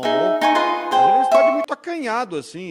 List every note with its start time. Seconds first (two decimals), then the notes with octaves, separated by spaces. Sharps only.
0.03 D#4 G#4 E5
0.41 D#4 G#5 C#6
0.55 F4 B4 D#5 C6
0.91 G#4 C5 G5
1.31 E5 C#6